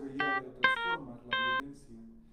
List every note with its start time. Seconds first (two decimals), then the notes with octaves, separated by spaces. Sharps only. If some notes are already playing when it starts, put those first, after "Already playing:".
0.20 G4
0.64 C5
0.76 A#4
1.33 C5